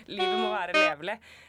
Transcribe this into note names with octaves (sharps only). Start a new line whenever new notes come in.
F#4
D#4